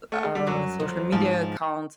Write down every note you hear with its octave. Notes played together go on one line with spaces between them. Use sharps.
A3
G#3
G3
F#2 F#3
F2
G#2 F3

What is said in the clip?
äh, Social Media Accounts